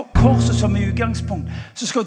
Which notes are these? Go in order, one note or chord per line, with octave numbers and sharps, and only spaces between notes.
E2 A#2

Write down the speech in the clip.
korset som utgangspunkt, så skal